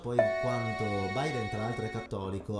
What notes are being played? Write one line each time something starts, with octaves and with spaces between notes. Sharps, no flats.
F#4 E5 A#6 C#7